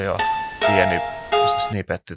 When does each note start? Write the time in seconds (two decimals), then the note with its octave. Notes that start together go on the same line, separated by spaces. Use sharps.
0.19 A5
0.61 A#4 E5 F5 G#5
1.32 G#4 F5 D#6